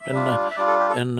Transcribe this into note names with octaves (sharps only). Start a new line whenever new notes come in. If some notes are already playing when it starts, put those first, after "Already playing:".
Already playing: E5
G3 D4 F4
E5
G3 D4 F4 D5
A4
G4
A4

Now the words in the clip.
en, en